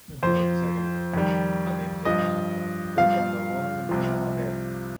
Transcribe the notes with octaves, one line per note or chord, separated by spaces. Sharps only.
F2 F3 C5
F2 D#3 G3
G2 F3 D#5
G2 F3 F5
C2 C3 F3